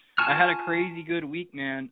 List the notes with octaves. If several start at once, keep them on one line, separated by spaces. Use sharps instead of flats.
F4 G#5 A5 C#6 F6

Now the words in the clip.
I had a crazy good week, man.